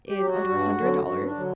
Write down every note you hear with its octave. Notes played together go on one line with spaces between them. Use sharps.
G4
F#3
F#4
G2
D3 F#3
G2 F#4
D4
D3 F#3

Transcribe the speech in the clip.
is under a hundred dollars